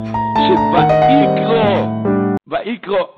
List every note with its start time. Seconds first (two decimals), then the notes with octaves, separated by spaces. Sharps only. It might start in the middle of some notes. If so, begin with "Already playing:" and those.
Already playing: A2
0.14 A#5
0.35 A3 A5
0.38 D4
0.57 A#5
0.77 D#3 F#5
0.89 D#5
1.02 F#5
1.21 G3 C4
1.63 A2
2.05 G3 D4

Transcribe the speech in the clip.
שויקרו ויקרו,